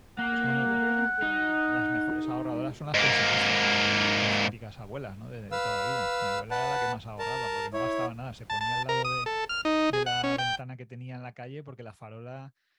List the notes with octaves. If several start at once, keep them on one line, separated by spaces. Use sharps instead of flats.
A#3 F#5
D#4
G#2 A#3
B4 F5 E6
B4 F#5 A5
A#4 A5
E4 C#5
A5
A5
A#4
D#6
A4
F6
D#4
G#4
F#5
C#4
G5